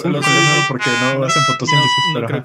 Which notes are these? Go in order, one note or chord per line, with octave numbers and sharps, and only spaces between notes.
G4
G#3
E5
B5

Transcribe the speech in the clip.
lo es raro porque no, hacen fotosíntesis. No, creo